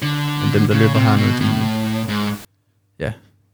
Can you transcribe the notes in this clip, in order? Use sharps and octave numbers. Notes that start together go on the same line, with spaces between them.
D3
C#3
C3
B2
A2
G#2